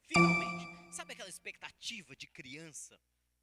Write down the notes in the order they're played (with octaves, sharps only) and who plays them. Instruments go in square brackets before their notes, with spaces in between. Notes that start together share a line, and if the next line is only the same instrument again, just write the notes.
[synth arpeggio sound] F3 D6 D7